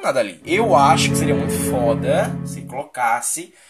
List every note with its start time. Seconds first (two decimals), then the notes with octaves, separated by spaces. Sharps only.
0.43 G1 F2 C#3 A3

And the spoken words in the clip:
nada ali. Eu acho que seria muito foda se colocasse